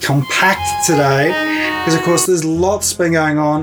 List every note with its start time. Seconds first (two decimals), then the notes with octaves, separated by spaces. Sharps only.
0.24 C6
0.57 G#5
0.90 G#4
1.30 D#4
1.61 F#4